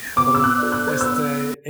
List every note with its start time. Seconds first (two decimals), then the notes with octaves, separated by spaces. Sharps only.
0.16 B3 D6
0.35 E6
0.44 F#6
0.58 D4 A4
0.72 F#6
1.00 B3 E6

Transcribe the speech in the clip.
Perdona. Este,